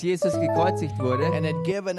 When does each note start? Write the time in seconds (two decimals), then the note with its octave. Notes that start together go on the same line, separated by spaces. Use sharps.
0.22 D5
0.33 G#2 E4 E5
0.49 A5
0.56 G#4 G#5
0.63 G#2
0.92 G#2
1.00 D5 D6
1.12 C#6
1.21 E3 B4 B5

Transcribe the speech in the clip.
Jesus gekreuzigt wurde and had given